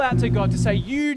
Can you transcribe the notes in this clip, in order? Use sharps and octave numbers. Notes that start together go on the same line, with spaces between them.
A#1 B2 F3 A#3